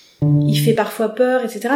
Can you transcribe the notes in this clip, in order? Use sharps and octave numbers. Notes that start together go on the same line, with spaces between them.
D3